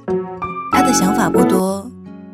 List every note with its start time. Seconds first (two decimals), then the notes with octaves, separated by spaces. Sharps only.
0.08 F#3
0.42 D6
0.73 F#1 F#5 G#5 E6
1.34 A2 B3 A4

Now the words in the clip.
她的想法不多，